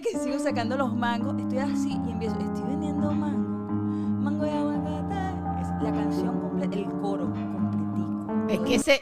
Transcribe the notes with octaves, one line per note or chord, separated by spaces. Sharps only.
D4
G#2
G#2
G#2
C#4
F2
G#3
F2
G#2
G#3
G#2
G#2
D3
F2
F2
F2
D3
F#3
F#3
D3
G#2
G#2
G#2
A3
C#4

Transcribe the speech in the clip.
que sigo sacando los mangos, estoy así y empiezo, estoy vendiendo mango. Mango y aguacate. Es la canción completa, el coro completico. Es que ese,